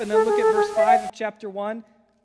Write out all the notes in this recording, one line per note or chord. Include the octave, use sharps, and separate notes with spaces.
A4
G#4
A4
G#4
E5
F#5